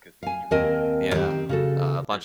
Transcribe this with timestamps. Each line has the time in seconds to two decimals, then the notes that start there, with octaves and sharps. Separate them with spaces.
0.23 F5 G#5
0.51 D#2 C4 A#4 D#5 G#5 A5
1.14 D#3 C4 G4
1.49 C#3 F#4 A4